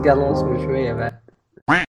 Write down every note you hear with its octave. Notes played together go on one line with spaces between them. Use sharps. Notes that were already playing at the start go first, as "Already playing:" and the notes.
Already playing: D#2 D#3 G3 C4
D#2 D#3 G3 C4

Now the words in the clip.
قال أصبر شوية بعد.